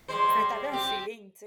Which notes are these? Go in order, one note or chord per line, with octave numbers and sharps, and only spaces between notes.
G3 G#3 C5
C4 G4